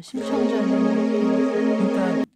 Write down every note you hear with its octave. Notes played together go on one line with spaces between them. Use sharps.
A3 C4 G#4 A#4 C#5 D#5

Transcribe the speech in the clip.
심청전 이런 거부터 해서. 그러니까